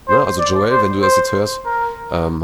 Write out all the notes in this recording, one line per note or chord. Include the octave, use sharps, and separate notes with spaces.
C5
D5
C5
C5
A#4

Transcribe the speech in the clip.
Ne? Also Joel, wenn du das jetzt hörst, ähm,